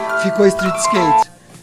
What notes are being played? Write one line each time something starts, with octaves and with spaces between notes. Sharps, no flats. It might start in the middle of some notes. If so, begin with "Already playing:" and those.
Already playing: A3 E4 G4
F6
F6
E6
D6
C6
A#3 E4 A4